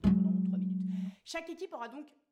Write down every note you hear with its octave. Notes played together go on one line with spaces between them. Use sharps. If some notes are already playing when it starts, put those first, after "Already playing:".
F#3 G#3